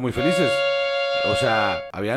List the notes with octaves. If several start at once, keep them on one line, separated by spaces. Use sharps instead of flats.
C#5 F5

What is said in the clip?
muy felices. O sea, había